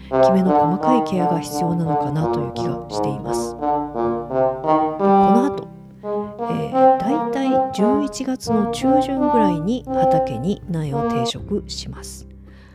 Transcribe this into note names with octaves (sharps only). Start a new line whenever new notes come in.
C3
D3
D#3
D3
D3
D3
A#2
A#2
G#2
A#2
D3
A#2
C3
D#3
G3
G#3
A#3
C4
A#3
C4
G#3
A#3
C4
D4
C4
A#3